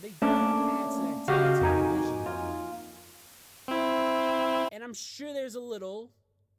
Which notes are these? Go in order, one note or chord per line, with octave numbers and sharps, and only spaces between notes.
A3 A#3 C#4 D4
C#3 F#4 G4 D#5 F5 F6
F2 A#3 D#4 G#5
F4
C4 E4